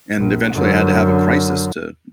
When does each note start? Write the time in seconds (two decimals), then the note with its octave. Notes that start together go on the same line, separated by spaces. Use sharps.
0.17 A#1
0.52 F#2 D3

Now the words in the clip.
And eventually I had to have a crisis to